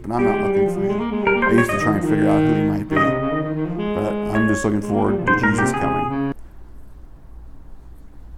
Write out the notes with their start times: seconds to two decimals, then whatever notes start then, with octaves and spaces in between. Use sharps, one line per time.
0.19 G3 G4
0.30 G#3
0.42 G3
0.53 G3
0.65 F3
0.77 G3
0.89 G#3
0.99 A#3
1.11 G#3
1.23 G3
1.27 A#4
1.35 A#3
1.42 C5
1.46 G3
1.58 C#5
1.69 G2 D#5
1.80 D#3 D#5
1.93 F3
2.04 D#3
2.90 D#3
2.97 C#3 D#5
3.07 C3
3.20 C#3
3.31 D#3
3.43 D#3
3.54 D#3
3.66 F3
3.78 G#3
4.35 C#5
4.82 G#3
4.93 A#3
5.05 G3
5.16 F3
5.23 A#2
5.28 G#2 C5
5.40 A#2
5.43 A#4
5.51 A#2
5.58 G4
5.62 C3
5.74 C#3 G#4
5.85 C3
6.09 C#3